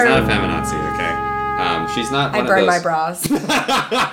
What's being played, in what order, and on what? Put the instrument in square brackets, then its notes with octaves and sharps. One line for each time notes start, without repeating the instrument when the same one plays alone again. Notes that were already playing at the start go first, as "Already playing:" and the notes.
[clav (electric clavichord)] C2 A2 [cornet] G#4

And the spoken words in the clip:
She's not a feminazi, okay? Um, she's not. I burn my bras.